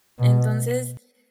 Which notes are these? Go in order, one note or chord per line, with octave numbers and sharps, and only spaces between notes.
B2